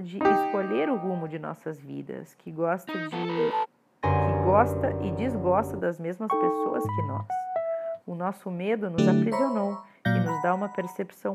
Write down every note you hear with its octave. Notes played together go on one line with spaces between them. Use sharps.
D#4 G4
D#4
B3 A4
A4 B4
A#4
A5
G1 F#2 G#5 C6 A#6
D#4 A4 G5 C#6
G#2 B5
F#5
E5
D3 F#3 A3 D4 E4 G4
C5 C#5 E5 A#5 B5 C#6
A#2 F#3 D5 F5 G6 A#6
F#5 A#5 B5